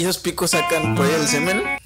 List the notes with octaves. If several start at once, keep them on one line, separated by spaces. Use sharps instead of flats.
F4
F4
A2
F3
A3
B3
F#4
C#4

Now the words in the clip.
esos picos sacan por ahí el semen?